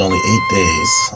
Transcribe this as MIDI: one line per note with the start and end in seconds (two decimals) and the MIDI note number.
0.11 1.06 84